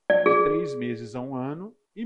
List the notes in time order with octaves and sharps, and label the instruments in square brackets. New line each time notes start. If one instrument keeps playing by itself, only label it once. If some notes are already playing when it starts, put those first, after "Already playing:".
[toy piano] D5
G#4